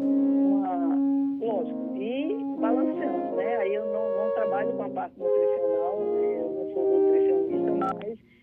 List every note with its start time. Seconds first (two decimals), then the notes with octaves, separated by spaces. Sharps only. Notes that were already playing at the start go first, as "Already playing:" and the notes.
Already playing: D#3 G#3 C4 C#4
0.67 C#4
1.42 D#3 A#3 C4
2.18 C#4
2.56 C4 D#4
2.93 D#3 G#3 C4 C#4 F4
3.31 A#4 C#5
3.70 A#4 C#5
4.44 C#3 G3 C4
5.20 G#4 C5
5.58 G#4 C5
5.95 D#3 A#3 F4 G#4
6.34 D#4 G4
6.72 D#4 G4
7.47 A#2 F3 G#3 C#4 F4